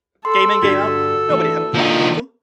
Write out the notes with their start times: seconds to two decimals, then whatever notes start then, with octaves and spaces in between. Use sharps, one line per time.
0.25 A4 C6
0.63 G2 D3 G3 F#4
1.30 E3 A3 D4
1.75 F3 A#3 D4 D#4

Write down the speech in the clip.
game in game out, nobody have a problem with him.